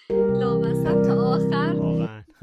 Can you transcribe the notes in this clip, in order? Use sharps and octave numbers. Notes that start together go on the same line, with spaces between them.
G3 G4 A#4
C3
E3
C3
G3 A#4 D5
C3
E3
C3
D4
E3